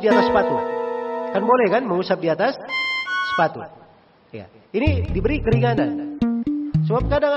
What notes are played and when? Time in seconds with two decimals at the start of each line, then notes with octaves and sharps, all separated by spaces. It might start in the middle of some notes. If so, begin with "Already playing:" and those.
0.10 B3 A#4 B4 E5 A5 A#5
2.70 C6
3.07 C#6 F#6
4.87 F2
5.08 D1
5.52 C3
5.77 D4
6.22 A#3
6.47 D4
6.74 D#3
7.00 A1